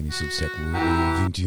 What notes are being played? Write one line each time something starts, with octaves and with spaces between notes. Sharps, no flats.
F#4
E3 G4 F#5 G5 A#5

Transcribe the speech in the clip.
início do século XXI.